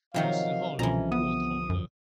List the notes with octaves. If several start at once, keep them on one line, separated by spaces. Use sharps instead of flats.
C3 D#3 F3 F#3 F5
C2 B2 D3 E3 F3 C#4 A#5
B3 D#6
F#2